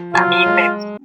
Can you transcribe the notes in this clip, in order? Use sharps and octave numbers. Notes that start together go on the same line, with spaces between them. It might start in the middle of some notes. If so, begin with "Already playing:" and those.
Already playing: F3
F#3 F4
G#3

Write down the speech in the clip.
A mí me,